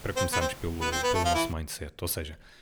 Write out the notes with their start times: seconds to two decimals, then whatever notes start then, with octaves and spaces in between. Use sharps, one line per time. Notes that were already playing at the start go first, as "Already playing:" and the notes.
0.16 C4 C5
0.33 B3 B4
0.40 C4 C5
0.81 B3 B4
0.92 C4 C5
1.03 B3 B4
1.14 A3 A4
1.25 F3 F4
1.35 E3 E4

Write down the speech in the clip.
para começarmos pelo, pelo nosso mindset, ou seja,